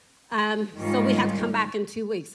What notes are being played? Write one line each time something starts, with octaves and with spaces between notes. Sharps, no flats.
G#2 D#3 G3 C#4 D#4 F4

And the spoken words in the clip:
Um, so we had to come back in two weeks.